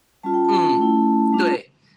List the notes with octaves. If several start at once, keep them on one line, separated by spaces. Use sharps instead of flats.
G3 C#4 F4 A5
G5
A5
A3 C#4 E4
G3 D4 F4